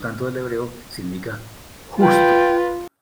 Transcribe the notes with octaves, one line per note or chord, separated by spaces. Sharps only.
F4 B4 G5